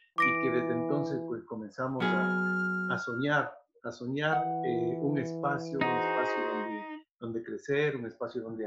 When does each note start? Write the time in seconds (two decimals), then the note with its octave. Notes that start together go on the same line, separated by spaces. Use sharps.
0.18 E3 D6 A#6 D7
2.00 F#3 B3 G#4 F6
4.32 E3 F#5
5.81 D#4 F#4 G#4 C5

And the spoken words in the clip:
y que desde entonces pues comenzamos a, a soñar, a soñar eh, un espacio, un espacio donde, donde crecer, un espacio donde